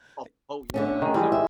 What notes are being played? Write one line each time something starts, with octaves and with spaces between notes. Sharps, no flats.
D3 A3 C#4
D#3 G#4
E3 G3 G#3
E5